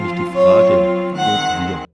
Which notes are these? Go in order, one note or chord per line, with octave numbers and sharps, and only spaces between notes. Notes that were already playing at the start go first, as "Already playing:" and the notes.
Already playing: F3 C4 F4
F#3 C4 F4 C#5
D#3 G#3 C4 F#5